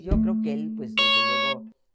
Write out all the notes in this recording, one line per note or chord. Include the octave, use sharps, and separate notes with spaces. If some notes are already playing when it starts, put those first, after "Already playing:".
A3
C#5